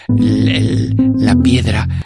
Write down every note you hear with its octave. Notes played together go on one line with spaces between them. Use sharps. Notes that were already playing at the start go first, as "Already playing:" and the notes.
A1 G#2 B3
B3
C4
C4
C4
F1 F2 C3 B3
C4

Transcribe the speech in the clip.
la piedra